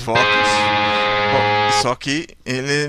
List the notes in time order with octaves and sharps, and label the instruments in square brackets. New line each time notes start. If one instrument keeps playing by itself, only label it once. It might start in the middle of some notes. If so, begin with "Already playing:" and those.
[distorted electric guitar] G#4 C5